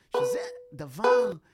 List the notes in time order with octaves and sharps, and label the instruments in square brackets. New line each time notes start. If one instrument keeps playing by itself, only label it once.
[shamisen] B4
B4